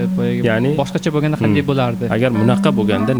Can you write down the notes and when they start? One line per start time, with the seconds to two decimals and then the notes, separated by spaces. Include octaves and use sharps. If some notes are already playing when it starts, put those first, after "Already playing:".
Already playing: F#3
2.35 G3
2.92 B3
3.00 A3